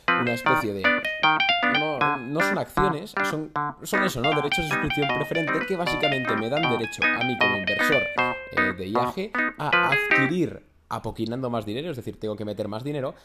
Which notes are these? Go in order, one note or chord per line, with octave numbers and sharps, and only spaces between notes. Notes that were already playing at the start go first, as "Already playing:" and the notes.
F3 C4 B4
C5
D#3 D5
B3 D4 D5
D#5
D#3 G5
G5
F5
B3 D4
G5
D3 G#5
G3 D4
D3
G3 D4
D3
G3 B3 D#4
F5
D3 G5
G5
G3 B3 D#4 G#5
G5
F5
B2 D#5
D5
G3 C4 D#4
B4
B2 D5
F5
D#5
G3 C4 D#4
G5
F5
B2 G5
G#5
B3 D#4 G#5
G5
B2 D#5
D#5
B3 D#4
D5
B2 C5
B3 D#4
B2
B3 D#4
F3 B4
G#4
C4 D#4 G4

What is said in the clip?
una especie de... No, no son acciones, son son eso, ¿no? Derechos de suscripción preferente que básicamente me dan derecho a mí como inversor eh, de IAG a adquirir apoquinando más dinero, es decir, tengo que meter más dinero,